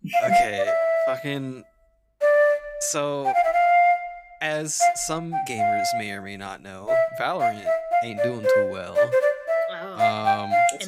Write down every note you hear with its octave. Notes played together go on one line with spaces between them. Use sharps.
F5
E5
F5
D5
E5
D5
G5
F5
E5
F5
F5
G5
F5
E5
F5
E5
F5
D5
C5
D5
C5
D5
E5
F5
G5
F5